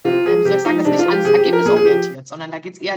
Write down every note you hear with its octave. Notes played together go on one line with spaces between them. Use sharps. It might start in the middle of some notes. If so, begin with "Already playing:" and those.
C3 F4
F3 G#4
C3 G4
F3 D#4
C3 D4
F4
F3
G4
C3 G#4
G4
F3
A#4
A#2 G#4
G#4
F3 G4